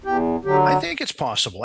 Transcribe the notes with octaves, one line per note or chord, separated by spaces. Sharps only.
E2 G4
D3 F#3 G4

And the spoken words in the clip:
I think it's possible.